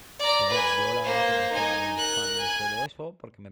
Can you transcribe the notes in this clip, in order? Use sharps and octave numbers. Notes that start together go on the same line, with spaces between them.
D5 A#5
B4 G#5
A#3 C5
D#4 G#5
A#4 F#6
G#5